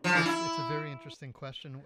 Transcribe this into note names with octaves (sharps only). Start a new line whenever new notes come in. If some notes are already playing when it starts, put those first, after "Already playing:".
F3
E3
E4